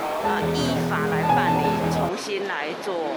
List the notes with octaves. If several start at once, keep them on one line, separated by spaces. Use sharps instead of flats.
G#3 A5
E2
B2
E2
G#3
E2
A5
B2 G#5
E2 A5
G#3 A5
E2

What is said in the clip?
啊，依法来办理，重新来做